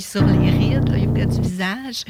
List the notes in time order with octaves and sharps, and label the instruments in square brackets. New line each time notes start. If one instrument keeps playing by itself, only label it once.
[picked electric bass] F1 A#2 D3